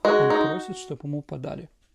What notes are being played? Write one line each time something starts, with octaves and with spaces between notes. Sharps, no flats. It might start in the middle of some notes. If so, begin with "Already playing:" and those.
G#3 F#4
D#4